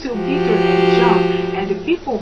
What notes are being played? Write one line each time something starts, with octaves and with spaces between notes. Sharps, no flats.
F3 F#4 G4